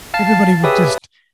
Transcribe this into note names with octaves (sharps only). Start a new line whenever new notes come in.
F5 A5 C7
G4 G#4 B4 C#5 E5 D#6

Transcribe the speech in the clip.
everybody would just,